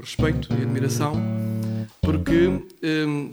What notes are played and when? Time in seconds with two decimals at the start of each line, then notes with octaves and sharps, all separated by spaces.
0.18 C#2 B2 D#3 F3
0.50 G2 A#2 C#3
1.13 A2 F#3
2.03 F2
2.27 F#1 F#2 F#3 C#4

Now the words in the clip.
respeito respeito e admiração, porque, hum,